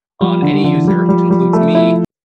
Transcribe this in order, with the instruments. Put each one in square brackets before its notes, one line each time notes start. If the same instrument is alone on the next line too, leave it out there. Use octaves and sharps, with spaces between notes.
[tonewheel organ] F3 [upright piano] G3
[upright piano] D3
[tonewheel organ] G3
[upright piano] D3 [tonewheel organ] F3
[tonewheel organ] E3
[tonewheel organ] F3 [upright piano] G3
[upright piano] G3
G3
A3
E4